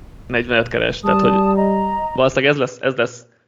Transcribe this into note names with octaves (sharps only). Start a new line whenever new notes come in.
G3 A5 D#6
D#5 A#5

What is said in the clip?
45 keres, tehát hogy valószínűleg ez lesz, ez lesz